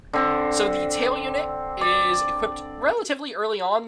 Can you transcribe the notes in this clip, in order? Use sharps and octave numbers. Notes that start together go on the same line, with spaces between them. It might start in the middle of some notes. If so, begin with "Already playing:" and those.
D3 C4
D5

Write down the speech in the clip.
so the tail unit is equipped relatively early on.